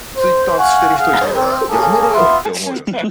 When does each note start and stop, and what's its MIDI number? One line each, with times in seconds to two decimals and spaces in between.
0.17 0.55 72
0.58 0.94 77
0.58 0.94 78
0.58 0.94 80
0.58 0.94 85
0.97 1.22 68
0.97 1.22 77
0.97 1.22 78
0.97 1.22 80
1.33 1.63 60
1.69 2.13 58
1.69 2.13 61
1.69 2.13 68
1.69 2.13 69
2.14 2.36 59
2.14 2.36 65
2.14 2.36 76
2.14 2.36 84